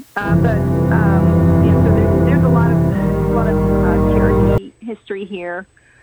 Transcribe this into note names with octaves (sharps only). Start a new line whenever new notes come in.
G1 F2 C3 E3
A#1 G#2 D#3 G3